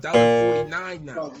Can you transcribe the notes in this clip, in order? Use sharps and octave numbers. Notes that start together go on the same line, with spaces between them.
A#2